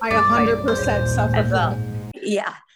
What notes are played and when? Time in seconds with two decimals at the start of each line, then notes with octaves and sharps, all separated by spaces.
0.11 B1 G2 D5
0.68 A1 D#2 A#2 C5
1.24 G#2 G#3